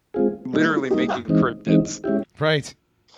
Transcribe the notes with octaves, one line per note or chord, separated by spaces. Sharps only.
G#3 C4 F4 G#4
G3 A#3 D#4
G3 A#3 D#4
E3 G#3 C4 D#4
E3 G#3 C4 D#4
G#3 C#4 E4 G4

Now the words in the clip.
Literally making cryptids. Right.